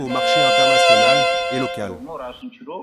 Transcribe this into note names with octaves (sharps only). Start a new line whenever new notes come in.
C5 F5